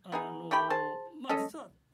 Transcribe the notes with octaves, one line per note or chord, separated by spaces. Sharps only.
B3 D#4 G#4
A3 G4 G5 B5
G#4 C5 A5
C#4 A4 D#5